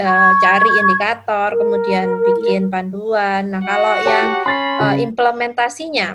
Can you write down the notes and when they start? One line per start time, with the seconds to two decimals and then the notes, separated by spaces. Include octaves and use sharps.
0.06 C#6 G#6
1.51 A#4
3.64 F#4 F#5
4.05 G4 C#5 A5
4.46 C#4 B5 C6 A6 C7
4.80 C#3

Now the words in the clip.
ya. uh, cari indikator, kemudian bikin ya. panduan. Nah, kalau yang ya. Uh, implementasinya,